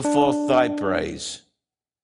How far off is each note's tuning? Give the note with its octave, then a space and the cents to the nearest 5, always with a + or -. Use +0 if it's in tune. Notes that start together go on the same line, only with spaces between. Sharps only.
D4 +5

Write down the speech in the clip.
forth thy praise.